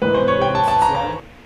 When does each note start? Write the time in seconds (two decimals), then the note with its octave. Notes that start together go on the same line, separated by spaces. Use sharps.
0.02 G#2 E3 G#3 B4
0.14 C5
0.28 C#5
0.41 G5
0.55 A5
0.68 A5
0.82 A#5
0.95 A#5